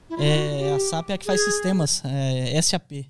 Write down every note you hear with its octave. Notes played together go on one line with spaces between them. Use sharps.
E4
F4
F#4
G4
G#4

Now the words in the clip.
É, a SAP é a que faz sistemas, é SAP.